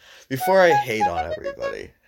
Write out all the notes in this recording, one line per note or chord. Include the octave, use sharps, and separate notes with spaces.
F#5
G#5
G#5
F#5
D#5
C#5
C#5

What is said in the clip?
before I hate on everybody,